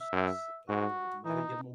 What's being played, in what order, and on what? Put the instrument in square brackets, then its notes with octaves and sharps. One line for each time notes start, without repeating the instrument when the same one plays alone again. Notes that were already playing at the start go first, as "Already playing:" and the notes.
Already playing: [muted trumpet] E5
[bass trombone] F#2
[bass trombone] G#2 [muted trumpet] F#4
[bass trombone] E3 [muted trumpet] D#4